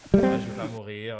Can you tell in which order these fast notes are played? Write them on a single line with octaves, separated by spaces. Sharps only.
G3 A3 C4